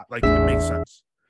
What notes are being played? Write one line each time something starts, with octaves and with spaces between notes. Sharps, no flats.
A1 E2 A3 D4 G#4 E5